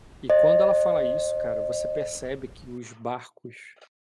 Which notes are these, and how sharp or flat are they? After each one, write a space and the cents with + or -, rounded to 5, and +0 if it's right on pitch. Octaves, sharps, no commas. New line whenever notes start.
C5 +30 D#5 -30